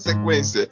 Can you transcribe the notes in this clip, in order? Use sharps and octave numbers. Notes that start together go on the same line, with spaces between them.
G#2